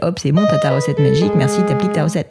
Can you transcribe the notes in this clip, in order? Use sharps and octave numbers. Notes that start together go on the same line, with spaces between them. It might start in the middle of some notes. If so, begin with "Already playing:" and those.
D#5
B4
A4
G#3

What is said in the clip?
Hop, c'est bon, t'as ta recette magique. Merci, t'appliques ta recette.